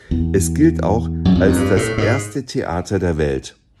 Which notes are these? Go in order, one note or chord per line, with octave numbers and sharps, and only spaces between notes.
E2
F#2
F2
F#2
G2
A2
G#2